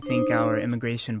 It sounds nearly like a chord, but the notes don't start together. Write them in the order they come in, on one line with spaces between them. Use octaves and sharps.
D4 C5 D#4